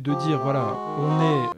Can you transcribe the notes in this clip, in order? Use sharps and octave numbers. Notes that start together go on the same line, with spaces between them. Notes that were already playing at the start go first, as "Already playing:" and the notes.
F3 G4
C3
A3
C3 F4
G#3 F#4
D#3
C4
D#4
D#3 E4
F4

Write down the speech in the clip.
de dire, voilà, on est